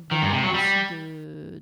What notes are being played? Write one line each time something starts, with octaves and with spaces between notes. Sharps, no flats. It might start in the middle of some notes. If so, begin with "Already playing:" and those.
D#3
G2
C3
F#3
G3